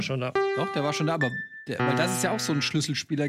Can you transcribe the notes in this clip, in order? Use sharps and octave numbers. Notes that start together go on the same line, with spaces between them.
G4
A6
B2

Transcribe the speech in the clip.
schon da. Doch, der war schon da, aber der, weil das ist ja auch so ein Schlüsselspieler